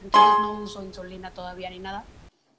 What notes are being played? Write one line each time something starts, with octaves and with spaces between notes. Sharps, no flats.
G#4 C6